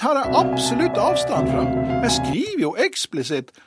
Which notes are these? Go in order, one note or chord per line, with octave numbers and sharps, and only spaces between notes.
C2 B2 E5
F5
G#5
A5
E5
D5
D5
E1 D2 C3 E5
F5
F5
E5
F5
G#5